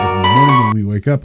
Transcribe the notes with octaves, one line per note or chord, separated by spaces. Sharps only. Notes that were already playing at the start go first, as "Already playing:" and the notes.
Already playing: F#4 A#4 D5
B5
B5
C#6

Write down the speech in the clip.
the morning when we wake up.